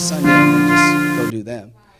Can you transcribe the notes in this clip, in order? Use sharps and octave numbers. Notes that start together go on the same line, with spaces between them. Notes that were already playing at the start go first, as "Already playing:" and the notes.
Already playing: F3
D3 F4
F4